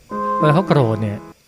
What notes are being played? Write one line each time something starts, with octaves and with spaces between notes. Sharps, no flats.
G#3 C5
E3
E3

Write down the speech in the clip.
เวลาเขาโกรธเนี่ย